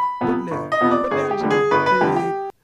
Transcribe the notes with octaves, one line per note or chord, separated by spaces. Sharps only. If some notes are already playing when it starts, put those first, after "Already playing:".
Already playing: B5
F2 C3 F3 B3
G1
D#5
F2 C3 F3 B3
D5
G1 G#4
G4
F2 D3 G3
G#4
G1 B4
B4
F2 D3 G3 G4
G4